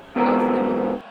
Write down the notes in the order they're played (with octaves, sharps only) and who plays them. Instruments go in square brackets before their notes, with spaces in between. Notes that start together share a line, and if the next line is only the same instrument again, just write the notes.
[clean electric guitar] E2 G#2 B2 B3 C4 A#4